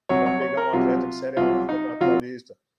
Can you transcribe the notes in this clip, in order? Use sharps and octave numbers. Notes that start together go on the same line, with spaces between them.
C2 C3 F#3 C#5
C#5
C#5
A#4
C2 C3 F#3 F4
C2 C3 F#3 F4
D#4
C3 F#3 F4